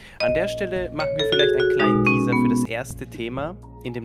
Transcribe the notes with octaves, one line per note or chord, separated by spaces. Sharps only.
D#5
C#5
A4
F#4
G#4
F#4
B2 G#3 D#4
C#4
B3